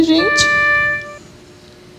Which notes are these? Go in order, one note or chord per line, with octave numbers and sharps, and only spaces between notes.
D5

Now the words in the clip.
gente.